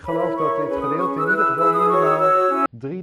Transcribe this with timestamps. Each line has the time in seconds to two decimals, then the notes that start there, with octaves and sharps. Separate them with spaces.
0.05 E4 A#4 C#5 B5
0.20 B5
0.36 E4 A#4 C#5 C#6
0.66 C#4 G#4 B4
0.82 D#6
0.96 C#4 G#4 B4 C#6
1.18 E6
1.27 E4 G#4 B4 F#6
1.38 E6
1.57 E4 G#4 B4 E6
1.73 D#6
1.88 F#4 C#5 C#6
2.03 E6
2.18 F#4 C#5 E6
2.49 C#4 E4